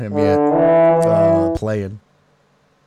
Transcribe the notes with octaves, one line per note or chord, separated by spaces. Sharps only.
D3
E3
E3